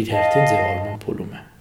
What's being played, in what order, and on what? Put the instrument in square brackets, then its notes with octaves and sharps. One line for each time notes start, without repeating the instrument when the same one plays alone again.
[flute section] D#5 F5 A5